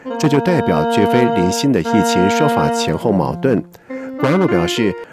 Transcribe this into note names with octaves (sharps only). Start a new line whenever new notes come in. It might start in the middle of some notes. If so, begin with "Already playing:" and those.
C4
A#3
A#3
F3
C4
D4
F4
A#4